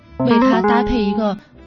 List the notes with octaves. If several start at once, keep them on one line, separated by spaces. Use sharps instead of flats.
C3
A#3
C4
F#3
G#3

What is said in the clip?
为它搭配一个。